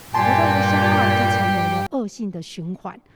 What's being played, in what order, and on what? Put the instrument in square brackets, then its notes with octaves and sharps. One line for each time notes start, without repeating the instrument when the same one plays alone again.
[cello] G2 G3 [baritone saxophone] A#2 [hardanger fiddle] G4 [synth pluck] G#5 A5 C6